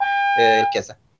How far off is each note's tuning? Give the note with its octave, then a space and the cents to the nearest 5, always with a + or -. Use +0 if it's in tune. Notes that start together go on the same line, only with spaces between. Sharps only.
G5 +40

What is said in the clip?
الكذا